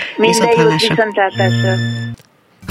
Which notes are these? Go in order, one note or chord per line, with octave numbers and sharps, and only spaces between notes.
A#5
A#2 A6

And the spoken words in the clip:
Minden jót, viszontlátásra.